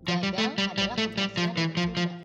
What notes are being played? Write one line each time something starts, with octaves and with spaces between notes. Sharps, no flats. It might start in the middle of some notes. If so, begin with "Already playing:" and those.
F3
G3
A3
G3
G3
A3
G3
F3
E3
F3
F3